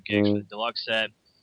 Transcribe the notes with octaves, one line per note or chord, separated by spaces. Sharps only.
G#2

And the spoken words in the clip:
gigs for the deluxe set.